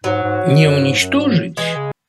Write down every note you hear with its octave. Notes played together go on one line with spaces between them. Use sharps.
G#2 F#3
G#2
F#2
G#2
F#2
G#2
E3 G#3
C#3